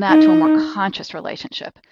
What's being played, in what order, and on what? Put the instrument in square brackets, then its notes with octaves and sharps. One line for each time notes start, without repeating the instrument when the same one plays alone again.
[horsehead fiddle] D#4